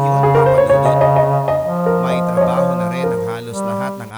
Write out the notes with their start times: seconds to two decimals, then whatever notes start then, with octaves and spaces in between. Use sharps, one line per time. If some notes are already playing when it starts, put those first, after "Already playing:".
Already playing: C#3
0.23 G#4
0.35 A#4
0.46 C5
0.58 C#5
0.69 C#3 C#5
0.85 D#5
1.01 D#5
1.16 D#5
1.48 D#5
1.64 F3
1.86 A#4
2.10 D#5
2.37 C#5
2.41 D#5
2.57 C#5
3.03 A#4
3.50 G3